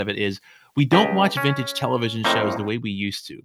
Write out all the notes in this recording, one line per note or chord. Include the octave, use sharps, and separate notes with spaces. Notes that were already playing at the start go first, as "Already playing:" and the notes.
C#2 G4 D#5
C#4
F2 A2 A#3 C4 D#4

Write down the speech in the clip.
of it is, "We don't watch vintage television shows the way we used to.